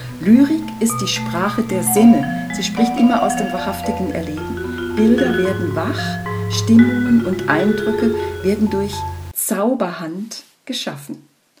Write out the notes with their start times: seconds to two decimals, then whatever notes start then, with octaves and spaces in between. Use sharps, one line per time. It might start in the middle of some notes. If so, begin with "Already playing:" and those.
Already playing: B2
0.09 B3
0.35 A3
0.63 A3
0.89 B2
1.16 A3
1.43 B2
1.70 A3
1.87 F#5
1.96 B3 C#5 F5
2.23 F3
2.50 G#3
2.77 B3 D5 F#5
2.97 C#5 F5
3.04 B3
3.11 F5
3.17 D5 F#5
3.30 F3
3.37 C#5 F5
3.57 F2 D5
3.71 F5
3.83 F2 B4 D5
4.11 F3
4.38 F2 F4
4.57 F#4
4.64 B3
4.78 F4
4.91 F2
4.98 F4 G#4
5.18 F3 F#4
5.26 F4
5.34 F#4
5.45 G#2
5.72 G#2
5.99 F3
6.26 G#2
6.53 G#2
6.79 G#3 F#4
7.06 C#3
7.20 F4
7.33 G#3
7.39 F#4
7.51 G#4
7.59 G#3 F#4 A4
7.79 F4 G#4
7.86 F2
7.94 A4
8.00 F4 G#4
8.13 F2
8.20 F#4
8.40 C#3
8.67 F2
8.93 F2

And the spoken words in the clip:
Lyrik ist die Sprache der Sinne. Sie spricht immer aus dem wahrhaftigen Erleben. Bilder werden wach, Stimmungen und Eindrücke werden durch Zauberhand geschaffen.